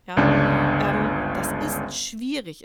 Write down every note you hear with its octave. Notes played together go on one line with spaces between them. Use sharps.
G1 C#2 C#3 C#4 D4